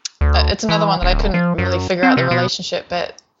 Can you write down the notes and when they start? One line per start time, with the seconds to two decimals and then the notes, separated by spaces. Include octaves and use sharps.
0.21 D2
0.69 E3
1.02 D1
1.34 F3
1.58 F#2
2.03 C4
2.17 C3
2.31 B2